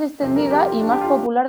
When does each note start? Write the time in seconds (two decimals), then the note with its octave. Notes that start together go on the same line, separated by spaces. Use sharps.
0.21 C2 C3 F3 C4 C5
0.36 A#4
0.51 G4
0.65 F4
0.80 D4
0.91 G4
1.01 F4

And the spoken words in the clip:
extendida y más popular